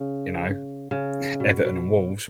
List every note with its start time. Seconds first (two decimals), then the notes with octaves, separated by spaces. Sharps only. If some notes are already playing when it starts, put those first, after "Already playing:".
Already playing: C#3
0.91 C#3
1.40 B2
1.65 B2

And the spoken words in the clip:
you know, Everton and Wolves.